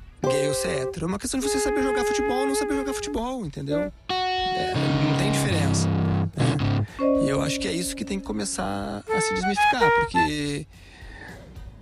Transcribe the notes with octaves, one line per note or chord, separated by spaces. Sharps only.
G4 C5
G#4
D4
F#4
C#3 D#4
G2 E3
B1 D3
G#2 C#3
C#4 C5 D5 D#5
A4
F#5
G#5
A#4
A5